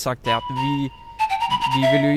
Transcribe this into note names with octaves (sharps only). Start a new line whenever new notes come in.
B5
A#5
A5
G5
A#5
B5
A#5
A#5
E5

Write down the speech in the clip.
sagt det att vi vi vill ju